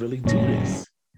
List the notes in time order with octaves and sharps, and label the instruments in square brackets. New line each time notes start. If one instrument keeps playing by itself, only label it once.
[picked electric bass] G1 F#2 [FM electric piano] A#2 C#5 A#6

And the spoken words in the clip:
really do this.